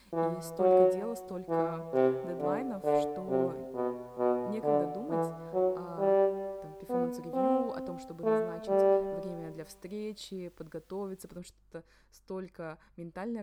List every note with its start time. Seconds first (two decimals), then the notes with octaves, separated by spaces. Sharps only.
0.13 E3
0.59 F#3
1.49 E3
1.93 C3
2.39 D3
2.84 D3
3.29 C3
3.74 B2
4.18 B2
4.64 D3
5.09 E3
5.53 F#3
5.98 G3
6.89 B3
7.34 C4
8.24 A3
8.68 G3